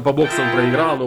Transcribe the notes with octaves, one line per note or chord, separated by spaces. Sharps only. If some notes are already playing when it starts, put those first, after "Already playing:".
E4 F4 A#4 D#5 G5 A5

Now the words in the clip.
по боксу он проиграл, но